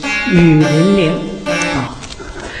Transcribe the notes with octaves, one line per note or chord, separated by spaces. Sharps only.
G#3 C#4
F3 D4
E3 F3 D4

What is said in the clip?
雨霖铃啊。